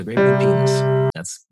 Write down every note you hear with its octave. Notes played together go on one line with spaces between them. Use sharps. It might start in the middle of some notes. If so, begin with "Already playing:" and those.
C3 G3